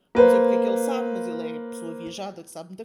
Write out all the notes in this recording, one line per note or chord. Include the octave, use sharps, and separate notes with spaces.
A#3 B4 C5